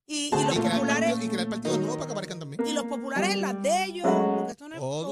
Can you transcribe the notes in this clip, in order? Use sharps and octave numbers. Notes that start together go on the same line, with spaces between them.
D3 A3 C4 F#4 G#4 C5 A5
A#2 A3 A#3 F4
C#4
D#3 F#3 D#4
A#3
G3
F#3 G#3 A3 C#4 F#4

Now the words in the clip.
y, y los y populares partidos- y crear partidos nuevos para que aparezcan también. y los populares en las de ellos, porque esto no es por Todo.